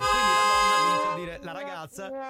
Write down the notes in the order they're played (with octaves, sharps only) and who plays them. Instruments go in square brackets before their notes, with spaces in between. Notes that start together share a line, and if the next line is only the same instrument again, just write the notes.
[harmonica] G#4 C5